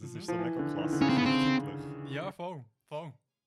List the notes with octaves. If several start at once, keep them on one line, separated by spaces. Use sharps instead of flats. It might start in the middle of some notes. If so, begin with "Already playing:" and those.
Already playing: F3
F3
E3
D3
E3
D#3
D3
C#3 C#4
C4
B3
C4